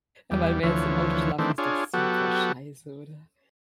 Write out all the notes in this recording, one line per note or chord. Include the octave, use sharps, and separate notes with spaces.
E2 G3
D2 E3 F3 C#5
D#3 E3 A3 C4 D4
D4 F4 G#4 C#5
F#3 B3 F#4 G4 A4